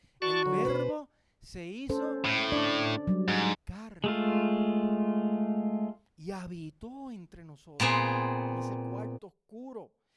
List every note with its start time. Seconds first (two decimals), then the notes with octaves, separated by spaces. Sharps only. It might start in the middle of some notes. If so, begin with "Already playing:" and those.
0.22 F#4 D5 A5 C#6
0.46 D3 F#3
0.65 B2 B4 C5
1.90 C#4 A4 C5
2.25 A2
2.52 D4 D5
3.07 F#3 G3
3.28 G#2
4.04 G#3 A3 F4
7.80 A#2 B3 C4 G#4